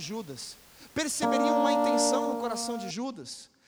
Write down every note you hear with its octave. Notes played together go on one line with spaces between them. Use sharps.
A#3 D4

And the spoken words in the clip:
Judas, perceberiam uma intenção no coração de Judas.